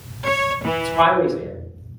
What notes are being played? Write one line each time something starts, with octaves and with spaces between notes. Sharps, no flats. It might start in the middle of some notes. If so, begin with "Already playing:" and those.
C#5
E3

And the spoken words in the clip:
That's why we sin.